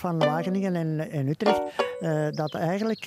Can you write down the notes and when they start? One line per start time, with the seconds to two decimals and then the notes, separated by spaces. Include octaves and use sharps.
0.21 B3 D5
1.46 D4 F#4 A#4
1.79 B4 C#5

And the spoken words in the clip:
van Wageningen en, en Utrecht eh, dat eigenlijk